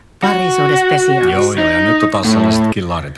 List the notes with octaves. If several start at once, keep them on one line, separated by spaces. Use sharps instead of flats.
F#4
D#4
A2